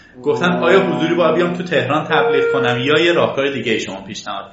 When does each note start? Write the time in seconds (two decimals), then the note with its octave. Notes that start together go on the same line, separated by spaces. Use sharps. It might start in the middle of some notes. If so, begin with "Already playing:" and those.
0.15 B2
2.11 A#4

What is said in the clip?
گفتن آیا حضوری باید بیام تو تهران تبلیغ کنم یا یه راهکار دیگه شما پیشنهاد